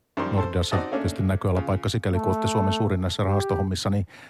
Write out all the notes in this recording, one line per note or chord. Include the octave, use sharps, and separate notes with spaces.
F#2 D#3 F3 G3 A#4 C6
A4 C5
C4 D#4 F#4 D5 D#5 A5
A3 A#3 C#4 D4
C#3 F4
A3
G4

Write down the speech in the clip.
Nordeassa tietysti näköalapaikka sikäli, kun olette Suomen suurin näissä rahastohommissa, niin